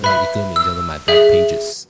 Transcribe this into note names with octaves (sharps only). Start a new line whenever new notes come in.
B4 E5 B5
E6
G#4 E5